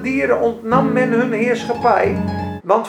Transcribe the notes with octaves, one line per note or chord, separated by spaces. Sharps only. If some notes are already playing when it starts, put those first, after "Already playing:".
Already playing: E2 D3 A3 C#4
C#3 E3 A3 C#4
G#5
A5
G#5
F#2 C#3 G#3 D4
A5
G#5
A5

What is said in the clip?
dieren ontnam men hun heerschappij, want